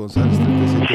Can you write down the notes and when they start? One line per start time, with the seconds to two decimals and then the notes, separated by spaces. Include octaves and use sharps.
0.16 G2 C4
0.20 D3 A#3
0.31 G#3
0.39 A#3
0.48 C4